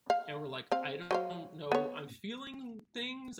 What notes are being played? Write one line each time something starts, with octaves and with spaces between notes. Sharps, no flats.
F5
C4 F5
F#3 C5 F5
B3 C#5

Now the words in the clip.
And we're like, I don't know. I'm feeling things.